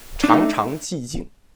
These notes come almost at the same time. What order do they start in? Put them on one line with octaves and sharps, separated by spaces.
D4 D#4 A3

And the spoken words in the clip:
常常寂静，